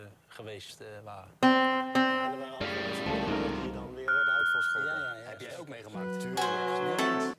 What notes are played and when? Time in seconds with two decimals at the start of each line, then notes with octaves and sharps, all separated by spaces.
1.43 C4
1.95 C4
2.61 F#2 A2 C#3 G3 F5
3.06 C#2 D3 F3 A3
3.27 C2 G#2 C3 D#3 A#4
4.08 F6 F#6
5.95 F#3 B4
6.37 F#3 F#4 B4 C5 G#5
6.98 A3 C4 A4 E5 A5